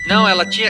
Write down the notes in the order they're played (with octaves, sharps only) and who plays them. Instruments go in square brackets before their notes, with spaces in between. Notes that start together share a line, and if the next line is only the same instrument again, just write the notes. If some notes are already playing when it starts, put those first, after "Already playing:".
Already playing: [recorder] B6
[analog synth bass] G3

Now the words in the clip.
Não, ela tinha.